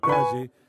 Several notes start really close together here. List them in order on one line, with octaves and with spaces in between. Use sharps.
C#6 B4 B5 G#5